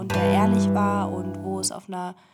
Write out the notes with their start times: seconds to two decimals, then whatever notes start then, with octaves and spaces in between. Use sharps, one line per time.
0.10 G2 E3